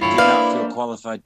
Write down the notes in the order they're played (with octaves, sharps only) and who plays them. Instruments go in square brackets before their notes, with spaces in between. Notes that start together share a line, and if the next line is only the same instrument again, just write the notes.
[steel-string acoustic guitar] E2 G2 D3 [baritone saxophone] E4 [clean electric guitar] F4 C#5
[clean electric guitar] A#3 D4 C5 [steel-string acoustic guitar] B4 D5 E5 [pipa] F5